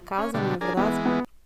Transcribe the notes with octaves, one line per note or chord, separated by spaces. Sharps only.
C#4
B2 D3 G3
D4 G#4 A#4
E3 G#3 B3
B3